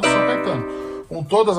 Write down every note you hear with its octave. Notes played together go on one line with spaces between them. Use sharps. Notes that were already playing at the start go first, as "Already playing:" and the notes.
C3 D#4 B4 D5 E5